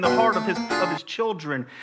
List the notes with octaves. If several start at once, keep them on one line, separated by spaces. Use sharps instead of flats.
G2 B2 C6
A3
A#3
D3 F4 G#4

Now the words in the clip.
the heart of his, of his children.